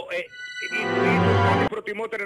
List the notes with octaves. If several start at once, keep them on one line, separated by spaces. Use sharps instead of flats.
F#6 B6
A2 F3 B3 F#4 G4
G2 A#2 C#5 F5 B5 G6
C#4 G#4 D5 G5 B5